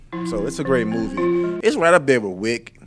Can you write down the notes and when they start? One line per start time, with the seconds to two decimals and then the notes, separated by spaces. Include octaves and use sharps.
0.13 F3 E4
0.39 C4
0.65 F3
0.92 C4
1.17 F3 F4
1.44 G#3